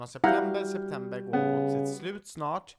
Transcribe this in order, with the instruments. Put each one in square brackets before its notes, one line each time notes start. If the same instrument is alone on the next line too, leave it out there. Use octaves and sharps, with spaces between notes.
[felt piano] G3 F#4 G6 [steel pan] E4 F#5 A#5 [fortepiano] F5
[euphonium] C#3 [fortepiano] B3